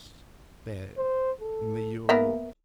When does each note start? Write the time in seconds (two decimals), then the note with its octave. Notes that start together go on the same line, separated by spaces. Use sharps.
0.98 C5
1.41 A4
2.09 A#3 B3 A#4 E5